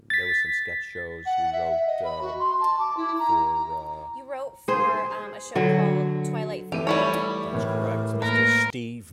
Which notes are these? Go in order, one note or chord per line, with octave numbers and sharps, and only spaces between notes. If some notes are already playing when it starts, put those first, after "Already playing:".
A6 B6
F#5
E5
D#5
B5
F#4
C6
A5
D6
E4
A#5
A#5
G#4 C5
D3 F#3
E3 A3 G4 D#7
G3 E4 C#5
A2 E3 A#4
A#3 A#4 B4